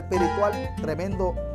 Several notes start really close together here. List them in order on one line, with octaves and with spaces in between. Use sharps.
B5 G5 A#4 G#5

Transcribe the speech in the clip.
Espiritual, tremendo